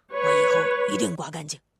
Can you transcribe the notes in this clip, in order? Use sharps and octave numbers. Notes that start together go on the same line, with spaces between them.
B4 C#5